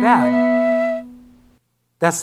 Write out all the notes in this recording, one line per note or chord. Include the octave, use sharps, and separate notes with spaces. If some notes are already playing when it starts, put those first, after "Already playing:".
Already playing: B3
D#5
E5